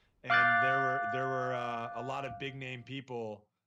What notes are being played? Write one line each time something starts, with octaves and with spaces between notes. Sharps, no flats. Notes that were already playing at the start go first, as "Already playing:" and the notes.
F5 D6 F#6 G6 A6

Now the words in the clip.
and there were there were uh, a lot of big name people